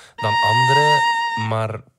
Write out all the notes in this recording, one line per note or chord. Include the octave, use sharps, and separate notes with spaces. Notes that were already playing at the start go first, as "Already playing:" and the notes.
A#5